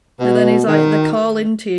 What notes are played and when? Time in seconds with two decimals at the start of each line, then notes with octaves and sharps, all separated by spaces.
0.20 B2
0.67 D#3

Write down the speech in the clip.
And then he's like, They're calling to you.